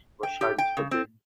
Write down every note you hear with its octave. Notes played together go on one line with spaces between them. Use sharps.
G5
G4
G5
C#3
C4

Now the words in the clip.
wahrscheinlich von dem,